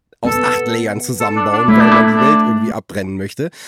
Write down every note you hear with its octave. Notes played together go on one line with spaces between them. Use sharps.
B3 A4
A4
D4
D4
A3 E4
D4
E4
D4